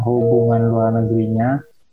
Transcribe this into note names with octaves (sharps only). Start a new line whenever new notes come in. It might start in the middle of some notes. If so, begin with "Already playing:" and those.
A#4 E5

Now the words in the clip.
hubungan luar negerinya.